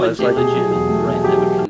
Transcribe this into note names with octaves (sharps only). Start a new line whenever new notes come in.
A3 G4
B2 G#4
F#3
E2 G#4
A3
B2
F#3 G4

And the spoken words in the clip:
realize say like legitimate threat that would come